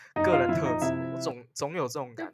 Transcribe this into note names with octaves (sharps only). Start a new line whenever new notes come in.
F#1 D#4 D#5
F4 F5
F3 E4 E5
D#4 D#5
C3 E4 E5